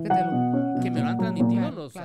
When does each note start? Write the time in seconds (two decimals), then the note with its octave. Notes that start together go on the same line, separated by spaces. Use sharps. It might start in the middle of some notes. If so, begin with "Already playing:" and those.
Already playing: E3
0.10 F#3 F#5
0.32 B2
0.53 C#4
0.75 B2
0.97 A#2
1.19 F#3
1.40 A#2